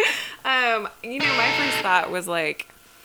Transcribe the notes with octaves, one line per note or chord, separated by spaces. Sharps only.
D#4 A4